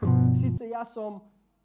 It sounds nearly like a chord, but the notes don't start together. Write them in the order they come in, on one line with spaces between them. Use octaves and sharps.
G2 F3 B2